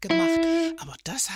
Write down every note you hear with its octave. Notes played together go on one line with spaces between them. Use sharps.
E4